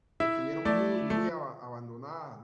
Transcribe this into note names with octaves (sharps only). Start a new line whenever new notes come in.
E4 E5
A3 D5
A3